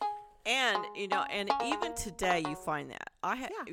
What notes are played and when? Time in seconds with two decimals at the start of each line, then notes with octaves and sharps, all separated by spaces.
0.01 G#4
0.75 G#3
1.12 C#4
1.50 C#4
1.60 A#3
1.72 G#3
1.82 A#3
2.23 G#3
2.30 F#3
2.45 F#3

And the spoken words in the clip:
And you know, and even today you find that I ha- Yeah.